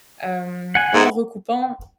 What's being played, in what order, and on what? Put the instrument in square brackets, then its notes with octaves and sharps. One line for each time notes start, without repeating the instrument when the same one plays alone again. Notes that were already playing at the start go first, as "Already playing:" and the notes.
[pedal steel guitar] F#5 G#5
[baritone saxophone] G#2 [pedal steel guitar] A4 A#4 E5